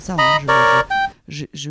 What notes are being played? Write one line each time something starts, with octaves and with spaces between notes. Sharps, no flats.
D#5 A#5 B5
A#4 C#5 D5
G5